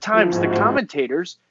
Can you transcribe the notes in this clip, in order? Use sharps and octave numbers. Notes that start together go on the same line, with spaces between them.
F3 E4
G#2
F#4
G#2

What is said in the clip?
times the commentators,